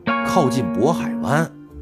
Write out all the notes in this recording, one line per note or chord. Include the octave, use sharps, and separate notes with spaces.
A#3 C#5 F5 G#5 C#6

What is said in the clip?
靠近渤海湾，